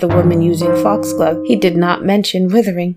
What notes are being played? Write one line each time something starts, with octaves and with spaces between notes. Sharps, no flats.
G2 D#3 E3
D#4 C5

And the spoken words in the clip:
the woman using foxglove. He did not mention Withering.